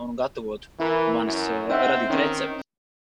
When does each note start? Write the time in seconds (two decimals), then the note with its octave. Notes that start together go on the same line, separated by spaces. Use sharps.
0.80 E3 E4 A#4
1.25 F#2
1.69 C4 D#4 E5 F#5
2.10 D#3 C#4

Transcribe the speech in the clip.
un gatavot manis radīt recepti.